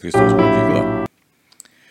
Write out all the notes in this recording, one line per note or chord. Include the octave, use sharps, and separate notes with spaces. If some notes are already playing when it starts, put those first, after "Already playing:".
A#1 A2 F#3 G4
E4